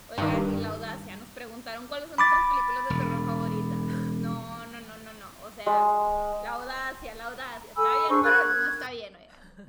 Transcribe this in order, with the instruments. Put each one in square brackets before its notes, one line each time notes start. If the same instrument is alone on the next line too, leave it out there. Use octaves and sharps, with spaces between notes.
[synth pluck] G2 D#3
[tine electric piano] B5 D6 A6
[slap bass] E1
[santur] G#3
[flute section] A4 G#5 B5 E6
D4 G#4 C5 C#6
A#4 B5 F#6 G#6
G#6